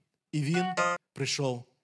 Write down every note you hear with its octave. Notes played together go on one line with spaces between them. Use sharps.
F#4
F3 D#5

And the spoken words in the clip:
І він прийшов